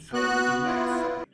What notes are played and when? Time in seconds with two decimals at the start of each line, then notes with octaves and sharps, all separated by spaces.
0.14 B3 F#4 F#6
0.65 E4 F4